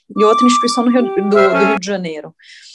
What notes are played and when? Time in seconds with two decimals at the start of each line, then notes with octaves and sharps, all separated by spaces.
0.17 D6
0.98 G4
1.34 C5 E5 E6 F6
1.51 C#4 A4 G#5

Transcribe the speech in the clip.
e outra instituição Rio, do, do Rio de Janeiro.